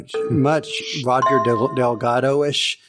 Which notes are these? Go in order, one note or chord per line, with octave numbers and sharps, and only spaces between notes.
A4
E5 C6